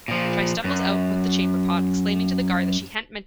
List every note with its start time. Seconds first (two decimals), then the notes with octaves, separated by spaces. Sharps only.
0.08 A#2 F3
0.64 F#2